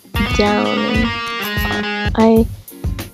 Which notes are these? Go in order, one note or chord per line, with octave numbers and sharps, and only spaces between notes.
A#3
B3
B3
A#3
B3
A#3
G3
G#3
G#3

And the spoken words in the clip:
down, and uh, I,